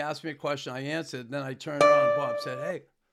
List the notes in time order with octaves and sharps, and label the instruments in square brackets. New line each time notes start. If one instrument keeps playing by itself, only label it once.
[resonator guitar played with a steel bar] D5